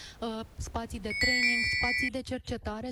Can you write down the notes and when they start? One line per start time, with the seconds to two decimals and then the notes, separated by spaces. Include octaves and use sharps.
1.10 C#7
1.21 B6
1.32 C#7
1.43 D7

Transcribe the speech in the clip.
uh, spații de training, spații de cercetare.